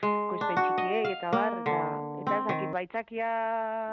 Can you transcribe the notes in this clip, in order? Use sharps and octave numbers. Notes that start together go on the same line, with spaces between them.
G#3
D4
F#4
D#5
F5
A#3
D3
C4
D#3